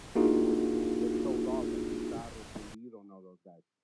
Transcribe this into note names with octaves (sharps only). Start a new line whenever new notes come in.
A#3 D4 D#4 F4 F#4 G#4